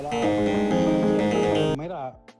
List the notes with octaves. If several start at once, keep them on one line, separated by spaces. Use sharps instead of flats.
A#2
G#2 D#4
G#3
G2
G#3
F2 G#4
D#4
G#3
G#2 G#3
A#2 G#4
G#2
D#3 D#4